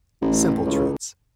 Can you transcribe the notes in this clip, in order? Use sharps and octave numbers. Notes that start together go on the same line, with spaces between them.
A1
C#2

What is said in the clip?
Simple Truths,